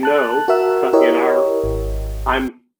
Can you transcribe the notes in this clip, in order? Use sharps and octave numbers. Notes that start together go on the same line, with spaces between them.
A5 F#6
F#4 A#4 E5 E6
E4 G4 A#4 C#5 D#5
G#1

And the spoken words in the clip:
know, in our, I'm